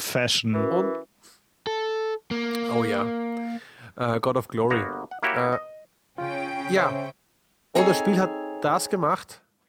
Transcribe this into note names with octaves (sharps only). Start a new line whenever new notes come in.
E3 C#4 F#4 A#4
A4
A#3
G1 A#3 B3 F#4 A#5
F#5
A#3 E4 F#4 G4 C#5
D#5
C#3 C#4 F4 G5
C5 C#5 E5
C4 D#4 G#4 A4 C#5 G#5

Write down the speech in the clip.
Fashion. Und, oh ja, äh, God of Glory. Äh, ja, und das Spiel hat das gemacht,